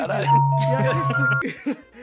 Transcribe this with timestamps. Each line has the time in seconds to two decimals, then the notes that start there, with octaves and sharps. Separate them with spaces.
0.05 C#3
0.26 A#5
0.52 E5
0.71 C3
0.88 C#6
1.13 F6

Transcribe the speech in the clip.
Vitor. E aí, est-